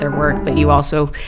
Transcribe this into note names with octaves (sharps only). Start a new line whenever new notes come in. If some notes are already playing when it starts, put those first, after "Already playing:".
Already playing: G#3
G3
G3
E2 E4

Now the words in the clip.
their work, but you also